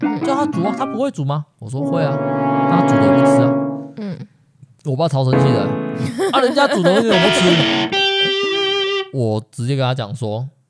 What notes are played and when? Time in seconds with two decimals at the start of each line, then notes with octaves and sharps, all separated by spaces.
0.02 D4 B4 F5 F#5 A#5
0.21 E4 G#4 F#5 B5 C6
0.36 G#2 D4 D#4 A5
0.53 A#2 C#3 G#3 C#4
0.64 A#3 C4 F#4 C#5 F5
0.77 C#4 G4 D#5 G5
1.79 B2 D3 E3 A#3 C#4
5.33 C#3 E3 G#3 A3 B3
7.12 F#4 E5
7.48 A#3 E4
7.93 G4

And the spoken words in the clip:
叫他煮啊，他不会煮吗？我说会啊，但他煮的我不吃啊，嗯，我爸超生气的、欸，啊，人家煮的东西我不吃，我直接跟他讲说，